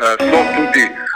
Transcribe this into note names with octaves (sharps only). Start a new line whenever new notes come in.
C#4
D#4
B3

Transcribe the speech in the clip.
so tudi